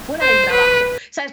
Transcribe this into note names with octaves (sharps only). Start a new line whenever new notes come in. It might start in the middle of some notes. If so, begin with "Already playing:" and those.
C5
B4